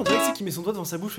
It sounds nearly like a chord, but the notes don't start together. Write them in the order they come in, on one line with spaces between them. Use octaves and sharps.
C#5 C#4 E4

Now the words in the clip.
On dirait que c'est qu'il met son doigt devant sa bouche.